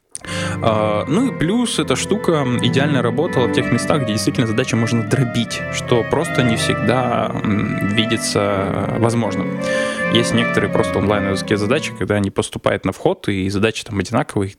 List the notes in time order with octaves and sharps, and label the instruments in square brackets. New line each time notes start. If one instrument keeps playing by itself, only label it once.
[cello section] G2 D3 F3 C5 D5
A#4 C5
C3 E3 G#3 B3
F2 C3 E3 A4 B4
A2 E3 G3 B3
G2 D3 F#3 B3 D4 A4 B4
D5 E5
G2 D#3 G3 C#5 D#5
C#5 D#5
D3 F#3 B3 D5 E5
D#5 F5
F2 C3 E3 D5 E5
C#5 D#5
F2 C3 D#3 D#5 F5
D5 E5
A#2 F#3 A#3
D5 E5
F#2 D#3 G#3 B3 D4
G#2 E3 A3 C#4 G#4 A#4
A#4 C5
C#3 F#3 A3 C4 B4 C#5
C5 D5
C#3 F3 A#3 C5 D5
D5 E5
F2 C#3 E3 G3 C4 C#5 D#5
C5 D5
A#2 F#3 A3 B4 C#5